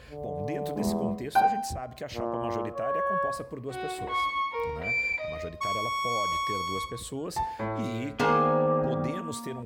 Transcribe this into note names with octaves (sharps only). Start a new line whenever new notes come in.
D3
E2 G3 G#3
G5
A#2
C#5
F#4
C#6
A#4
D7
D#5
C#6
A5
A2
D#3 A#3 B3 D4 G#4 C5 G#5